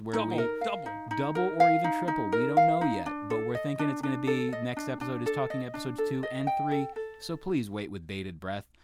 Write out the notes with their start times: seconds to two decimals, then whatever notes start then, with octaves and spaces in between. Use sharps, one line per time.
0.13 D#4
0.38 A#4
0.61 F5
0.86 D#4
1.11 D#4
1.35 A#4
1.60 F5
1.84 D#4
2.08 D#4
2.32 A#4
2.57 F5
2.81 D#4
3.06 D4
3.30 A4
3.55 D#5
3.79 D4
4.03 D4
4.27 A4
4.53 D#5
4.77 D4
5.01 D4
5.26 A4
5.50 D#5
5.74 D4
5.98 A4
6.23 D#5
6.47 G5
6.71 A4
6.96 A4